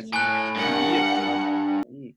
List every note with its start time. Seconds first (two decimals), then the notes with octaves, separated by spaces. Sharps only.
0.13 A2 G#5 F#6
0.56 G2 A#4 F#5 C#7